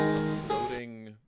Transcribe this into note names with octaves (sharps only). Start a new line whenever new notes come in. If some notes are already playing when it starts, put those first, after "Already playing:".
Already playing: D#3 G#3 D#4
G#4